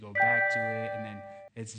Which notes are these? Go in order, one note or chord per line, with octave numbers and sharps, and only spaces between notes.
D5 G5 G6 B6